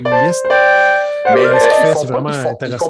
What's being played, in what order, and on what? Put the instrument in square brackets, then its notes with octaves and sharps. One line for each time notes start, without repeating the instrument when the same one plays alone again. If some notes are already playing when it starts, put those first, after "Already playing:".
[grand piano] D5
[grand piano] C5 [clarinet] A5
[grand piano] C5
[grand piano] D5 [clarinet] G5
[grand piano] C5 [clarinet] F#5
[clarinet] G4
[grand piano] D5
[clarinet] A#4
[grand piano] C5 [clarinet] A5
[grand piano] D5
D#5